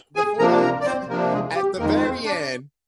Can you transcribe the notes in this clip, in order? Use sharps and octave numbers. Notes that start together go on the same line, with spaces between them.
G#4 G#5
C3 F3 A#3 D4 A#4 A#5
A#4 A#5
D5
C4 C5
C3 F3 A#3 D4 A#4
G#3 G#4
G4
F2 D#3 G#3 A#3 A#4
C4 C5
D4 D5